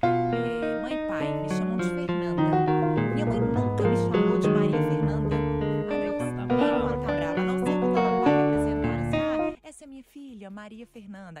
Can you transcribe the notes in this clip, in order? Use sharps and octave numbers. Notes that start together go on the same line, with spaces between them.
B2 F4
A#3
D#4
D#4
D3 D4
F#3
F3
F3
D#3 D#4
F#4
D#3 F#4
F4
A#2 G#3
G#3
B1 A#3
G#3
A#3
G#2 B3
G#3
F3 A#3
F#3 G#3
D#3 G#3
D3 A#3
D2
G#3
D3 A#3
G#3
D4
B2
A#3 B3
D4
B3
D2
D4
F#3
B3
F#3 D4
B3
A#3 F#4
A#3
D3 D4
D2
A#2
D#4
F4